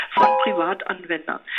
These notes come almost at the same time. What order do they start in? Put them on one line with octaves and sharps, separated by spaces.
B5 C5 G#5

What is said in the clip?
von Privatanwendern.